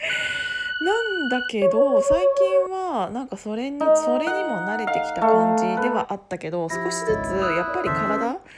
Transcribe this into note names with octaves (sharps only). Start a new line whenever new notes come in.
F#6
C#5
D#4
F#5
F5
A3
B4
F3 E4 G4 A#6
G#1 C#2 C#5 D#5 A6
D#6 E6 F#6 F7
A#4 C#5 D5
F2 D#3 A4 C5 E5
C#4 B4